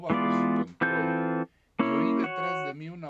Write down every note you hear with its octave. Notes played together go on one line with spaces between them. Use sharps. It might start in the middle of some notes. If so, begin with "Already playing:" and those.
E3 G#3 B3 F4 D5
E3 C4 F4 A4 G6
A#3 C#4 E4 C#5
F#4 C#5